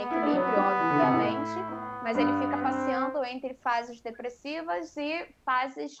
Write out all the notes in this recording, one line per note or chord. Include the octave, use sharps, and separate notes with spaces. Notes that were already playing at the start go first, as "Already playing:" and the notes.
Already playing: B3
E4
D4
F#3 B3
G3
E3
D3
C3
A2
E4
B3
G2 B3
C4